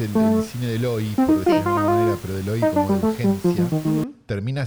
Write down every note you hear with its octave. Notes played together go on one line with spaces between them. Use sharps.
A3
C4
D#4
F4
D#4
F4
D#4
F4
D#4
D4
G3
A3
G3
F3
F3
D#3
D#3